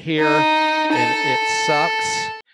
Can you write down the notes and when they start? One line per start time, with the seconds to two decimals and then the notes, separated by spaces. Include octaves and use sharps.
0.19 D#4
0.93 A4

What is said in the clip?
here and it sucks